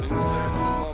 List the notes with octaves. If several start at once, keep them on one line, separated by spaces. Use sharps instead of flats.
G#2 E3 G#3 B3 E4
B2 F#3 B3 E4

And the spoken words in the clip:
une scène. Donne-moi